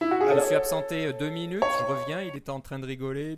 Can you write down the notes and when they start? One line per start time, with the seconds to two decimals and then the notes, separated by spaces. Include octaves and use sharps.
0.01 E4
0.11 F#4
0.21 G#4
0.30 A4 C#5
1.62 C#5